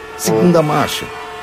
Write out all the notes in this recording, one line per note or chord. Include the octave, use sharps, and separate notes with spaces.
A2